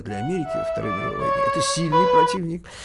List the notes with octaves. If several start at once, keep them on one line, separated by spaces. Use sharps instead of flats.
F#5
E5
D5
C#5
B4